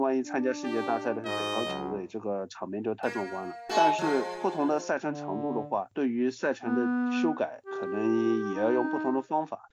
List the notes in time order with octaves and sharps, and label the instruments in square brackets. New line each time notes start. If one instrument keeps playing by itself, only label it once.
[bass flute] D4
[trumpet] G4
[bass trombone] G#2 [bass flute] F#4 [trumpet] D#5
[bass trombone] C#2 [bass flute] F#3
[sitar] A#3
G#3 A#3 F#4
F3 G#3
[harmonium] D3
[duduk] B3
G4
D#4